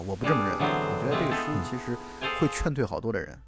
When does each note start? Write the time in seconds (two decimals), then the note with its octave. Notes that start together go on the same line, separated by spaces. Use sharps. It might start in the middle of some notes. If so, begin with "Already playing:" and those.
0.22 A#2 G3 D4 G#4
0.59 D3 E3 F#3 B3 C4 C5
1.11 G#3 C4 E4 F4 G4
1.31 B3 G#4 A4
2.21 G#4 A4 C5 F5 G5 G#5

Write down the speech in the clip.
我不这么认为，我觉得这个书嗯。其实会劝退好多的人。